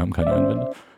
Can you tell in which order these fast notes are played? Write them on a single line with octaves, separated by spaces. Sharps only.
D5 E5 C5 C#4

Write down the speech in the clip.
haben keine Einwände.